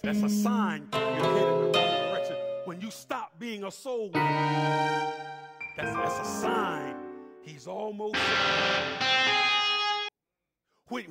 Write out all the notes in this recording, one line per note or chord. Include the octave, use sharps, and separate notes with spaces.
G#3
C3 A3 C4 A4
E3 E4 F#4 G#4 C5
D#5 F5 A5
C#5
D3 D#4 A#4 F#5 G5 B5
D7
D#1 A2 F4 A#4 G6 D#7
G#4 C5 F5 G5 C6 D6
F#2 G#3
C4 D4 F#4 A4 F#5 G5
F2 G3
C4
G#4